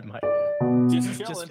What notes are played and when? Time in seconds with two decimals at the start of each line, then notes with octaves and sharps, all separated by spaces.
0.23 D5
0.60 B2